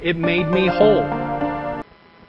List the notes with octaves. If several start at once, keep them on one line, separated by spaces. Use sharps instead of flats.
D4 D5
D5
F3 C5
F5
D3
A#3
D4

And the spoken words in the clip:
It made me whole.